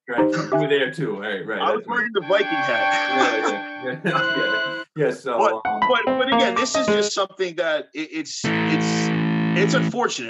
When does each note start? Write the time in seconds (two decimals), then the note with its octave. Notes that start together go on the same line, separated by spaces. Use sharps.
0.18 D#4 G4 C5
0.52 G4 E5 G#5 F#6
0.83 G#6
2.24 D4 G5 C#6 G6 G#6 D7
4.10 E4 C5 F#6
5.65 F#5
5.82 B5
6.07 C4
6.32 A#3
6.56 D6
6.74 D#5
6.88 G#3
8.45 E3 A3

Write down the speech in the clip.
right. You were there too. Right, right. I was that's right. wearing the Viking hat. Yeah, yeah, yeah, yeah. Yeah. So But- um, but but again, this is just something that it, it's it's it's unfortunate.